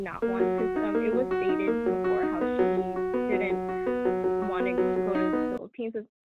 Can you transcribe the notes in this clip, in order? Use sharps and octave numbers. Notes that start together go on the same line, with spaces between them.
A#3
F#3
F#4
D#4
A#3
F#3
F#4
D#4
A#3
F#3
F#4
D#4
B3
F#3
F#3
F#4
B3
F#3
F#3
F#4
B3
F#3
F#3
F#4
B3
F#3
F#3
D#4
B3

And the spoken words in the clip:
not want because um it was stated before how she didn't want to go to the Philippines